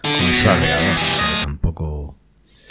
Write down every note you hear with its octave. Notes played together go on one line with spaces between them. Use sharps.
D3
B2
B3
E2
E3 G3
A3 D#5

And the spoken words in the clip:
ese navegador, o sea que tampoco...